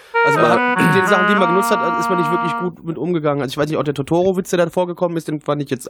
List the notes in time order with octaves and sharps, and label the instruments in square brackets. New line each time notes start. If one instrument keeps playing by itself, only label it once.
[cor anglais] A#4
D#4
A#3
B3
F#3
G#3
A#3